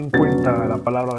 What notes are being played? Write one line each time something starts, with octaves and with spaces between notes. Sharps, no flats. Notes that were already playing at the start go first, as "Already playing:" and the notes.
F1 F#3 B3 C#4 D4 A6